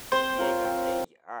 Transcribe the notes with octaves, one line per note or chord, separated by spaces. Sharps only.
C4 C5
F4 A#4 C#5
C4